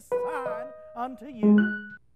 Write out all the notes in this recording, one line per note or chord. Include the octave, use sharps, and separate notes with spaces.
B4
D#5
G#3
F#6